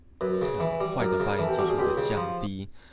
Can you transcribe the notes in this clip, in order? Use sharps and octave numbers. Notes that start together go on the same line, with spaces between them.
F#2 B4
C#3
E3
G3
F#2 A#4
C#3
E3 A4
G4
G3 F#4
G#4
C#2 G4
C#3
F3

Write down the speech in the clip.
呃，坏的发炎激素的降低，